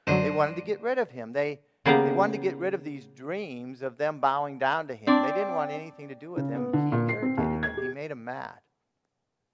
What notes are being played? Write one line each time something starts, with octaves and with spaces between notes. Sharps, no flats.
F#2 D3 F#3 D4 C5 D#5
C#3 A#3 B3 G4 F5 A#5
C4 D4 D5
C#3
B3
D3
A#2
C7
C4
D#2
G#6
G4